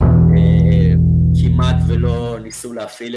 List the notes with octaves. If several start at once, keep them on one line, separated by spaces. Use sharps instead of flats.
A1 E2 B2 E3